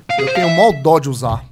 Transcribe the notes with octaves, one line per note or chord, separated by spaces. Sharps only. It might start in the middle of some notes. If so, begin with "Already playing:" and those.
F5
G#4
C5
F5
E5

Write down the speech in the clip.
Eu tenho mal dó de usar.